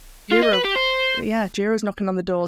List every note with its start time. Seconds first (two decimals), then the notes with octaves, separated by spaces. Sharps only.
0.32 F4
0.43 D#5
0.54 B4
0.65 G4
0.76 C5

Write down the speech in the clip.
Giro. Yeah, Giro's knocking on the door.